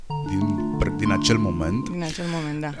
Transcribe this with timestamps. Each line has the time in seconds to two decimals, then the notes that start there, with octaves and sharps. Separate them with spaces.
0.10 D3 A#5
0.26 D4
0.41 A3
0.58 F4
0.73 D3
0.89 D4
1.06 A3 C6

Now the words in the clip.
din, din acel moment. Din acel moment, da.